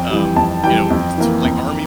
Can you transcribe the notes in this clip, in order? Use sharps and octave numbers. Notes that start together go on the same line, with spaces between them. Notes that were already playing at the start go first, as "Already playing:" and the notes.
Already playing: F2 G5
E3 G3
F2 A5
E3 G3 G5
F2
E3 A#3
F2